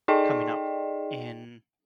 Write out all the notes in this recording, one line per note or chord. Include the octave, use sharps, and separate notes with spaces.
D#4 G#4 D5 D#5 G5